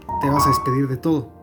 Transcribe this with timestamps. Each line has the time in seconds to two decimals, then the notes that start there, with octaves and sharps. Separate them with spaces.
0.09 A#5
0.23 B5
0.36 C#6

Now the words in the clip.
te vas a despedir de todo.